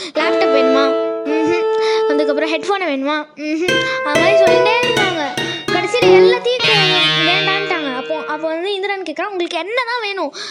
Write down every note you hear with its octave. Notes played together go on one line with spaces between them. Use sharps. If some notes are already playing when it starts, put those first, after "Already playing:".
E4 A4
A4
C5
E5
B4
A#5
F#5
A#5
G#4
F#3
A#4 D#5